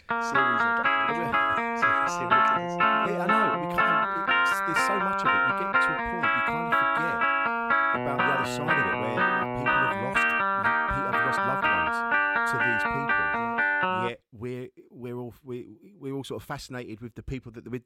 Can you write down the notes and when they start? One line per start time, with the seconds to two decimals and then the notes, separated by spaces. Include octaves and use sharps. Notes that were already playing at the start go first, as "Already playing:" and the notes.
0.11 A#3
0.35 C#4 E4 G#4
0.60 A#3
0.84 C#4 E4 G#4
1.09 A#3
1.33 C#4 E4 G#4
1.57 A#3
1.82 C#4 E4 G#4
2.07 F3
2.31 A3 C#4 F4 A4
2.56 F3
2.80 A3 C#4 F4 A4
3.05 F3
3.29 A3 C#4 F4 A4
3.54 F3
3.78 A3 C#4 F4 A4
4.03 G3
4.28 C4 F4 A#4
4.52 G3
4.76 C4 F4 A#4
5.01 G3
5.25 C4 F4 A#4
5.50 G3
5.74 C4 F4 A#4
5.99 A#3
6.23 C#4 E4
6.48 A#3
6.72 C#4 E4
6.97 A#3
7.21 C#4 E4
7.46 A#3
7.70 C#4 E4
7.95 B2
8.19 F#3 B3 D#4 G4
8.44 B2
8.68 F#3 B3 D#4 G4
8.93 B2
9.17 F#3 B3 D#4 G4
9.42 B2
9.66 F#3 B3 D#4 G4
9.91 G3
10.15 A#3 D#4 G4
10.40 G3
10.64 A#3 D#4 G4
10.88 G3
11.13 A#3 D#4 G4
11.38 G3
11.62 A#3 D#4 G4
11.87 A#3
12.12 D4 G4
12.36 A#3
12.60 D4 G4
12.85 A#3
13.09 D4 G4
13.34 A#3
13.58 D4 G4
13.83 F#3